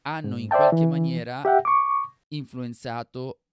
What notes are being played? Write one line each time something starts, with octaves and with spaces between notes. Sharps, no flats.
G#2
C5 D5 E5 G5 A5
E3
G4 E5 F#5 G5
C#6 D6